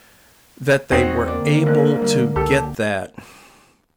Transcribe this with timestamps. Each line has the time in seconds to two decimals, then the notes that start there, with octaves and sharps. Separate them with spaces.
0.92 E2 C4 C#4 D#4 F#4
1.28 D3 A#3 D4
1.66 G#1 A3 F#6
2.02 G3
2.36 C#2 G4 A4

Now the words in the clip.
that they were able to get that